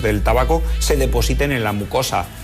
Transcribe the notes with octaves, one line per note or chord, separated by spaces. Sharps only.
A1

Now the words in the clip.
del tabaco se depositen en la mucosa